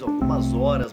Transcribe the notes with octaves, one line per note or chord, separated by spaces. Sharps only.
D4
C2 C3 A3 C4